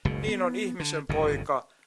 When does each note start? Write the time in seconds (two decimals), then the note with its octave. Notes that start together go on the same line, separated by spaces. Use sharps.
0.05 F#1 C#2 B2
0.28 B3
0.80 D3
1.09 G1 F2 A2 C#3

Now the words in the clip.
niin on ihmisen poika